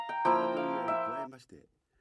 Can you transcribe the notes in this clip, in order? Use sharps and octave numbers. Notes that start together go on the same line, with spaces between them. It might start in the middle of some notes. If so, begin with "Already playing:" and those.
Already playing: F5 A#5
G5
F3 A#3 E4 G5
F5
E5